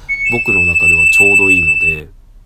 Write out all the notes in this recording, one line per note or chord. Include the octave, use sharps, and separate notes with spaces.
C#7
E7